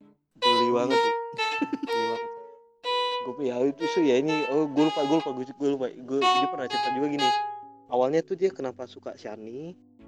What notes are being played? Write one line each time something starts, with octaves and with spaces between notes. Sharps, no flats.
B4
A#4
A4
A#4
B4
A#4
A4
G#4
F#4
G#4
G#4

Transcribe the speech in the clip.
geli banget sih. Geli banget. Gue ya itu so ya ini oh gue lupa gue lupa gue lupa gue dia pernah cerita juga gini. Awalnya tuh dia kenapa suka Shani